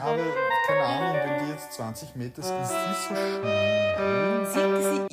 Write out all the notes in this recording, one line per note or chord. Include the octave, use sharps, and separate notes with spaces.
A#3
B4
C5
A#5
C#5
C#4
F#4
D5
D4
F#3
E4
G3
D#5
G3
G3